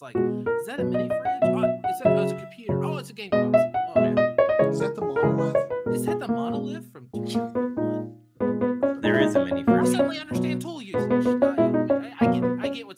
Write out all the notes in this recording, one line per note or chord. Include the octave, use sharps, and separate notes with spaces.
B2 G#3 F#4
A#4
B2 F#3 B4
D#5
D#5
F#5
B2 F#3 E5
E5
F#5
C#3 F#3 E5
C#3 F#3
B2 G#3 D#5
E5
F#5
B2 G#3 E5
D#5
C#5
D#5
C#3 E3 G#3 C#5
A#4
G#4
A#4
C#3 E3 G#3 G#4
B4
C#5
B4
B2 G#3 A#4
G#4
A#3
B2 G#3
A#2 G#3
A#3
B3
A#2 G#3 D#4
A#2 G#3 B3
B3
C#4
A#2 G#3 D#4
E4
D#4
C#4
C#4
B2 F#3 A#3
B3
C#4
B2 F#3
B2 G#3 B3
B3
B3
C#4
B2 G#3 E4
D#4
C#4
B2 F#3 A#3
B3
C#4